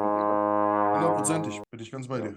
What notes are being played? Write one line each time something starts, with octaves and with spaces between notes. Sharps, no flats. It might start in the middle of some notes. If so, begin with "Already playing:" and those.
Already playing: G#2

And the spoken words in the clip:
gesehen, ne? Hundertprozentig, bin ich ganz bei dir.